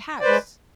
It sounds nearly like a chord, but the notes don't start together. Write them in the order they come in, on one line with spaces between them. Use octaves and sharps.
D5 C5 B4 G#3